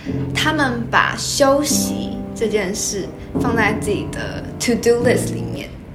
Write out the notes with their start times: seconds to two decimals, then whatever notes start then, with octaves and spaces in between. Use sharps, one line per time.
0.06 F1 F2 C#3
1.70 G2 G3 C4
3.35 G1 F2 C#3
5.00 A#1 G#2 F3 A#3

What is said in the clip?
他们把休息这件事 放在自己的 to do list 里面。